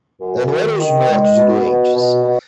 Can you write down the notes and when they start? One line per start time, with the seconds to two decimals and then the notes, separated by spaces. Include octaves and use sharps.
0.20 F#2
0.50 D#3
0.78 D#3
1.07 G#3
1.36 B2
1.66 B2
1.94 B2
2.23 B2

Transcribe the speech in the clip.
né, não eram os mortos e doentes.